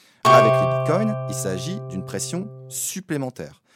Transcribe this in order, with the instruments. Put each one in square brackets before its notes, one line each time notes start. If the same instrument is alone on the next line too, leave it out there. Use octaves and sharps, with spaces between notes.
[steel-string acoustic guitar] C3 [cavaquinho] G4 C#6